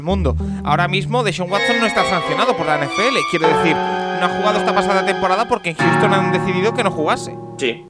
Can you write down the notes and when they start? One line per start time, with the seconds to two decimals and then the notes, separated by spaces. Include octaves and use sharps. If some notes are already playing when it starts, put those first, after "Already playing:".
0.10 D#2
0.40 G3
0.68 D3
1.50 A#3 C4 C5 G#5 A#6 C#7
1.94 G4 A#4 E5 C#6
2.23 C4 C#4 B4 C6
2.57 E4 F#5
2.90 C#6 D6
3.44 F#3 G#4 A4 G5
5.79 A#2 D#3 F#3 G3